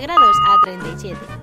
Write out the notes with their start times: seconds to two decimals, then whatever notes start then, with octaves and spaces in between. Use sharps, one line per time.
0.17 D#6